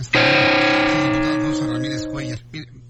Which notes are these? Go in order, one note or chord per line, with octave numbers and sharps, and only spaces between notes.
D#4 C5 C#5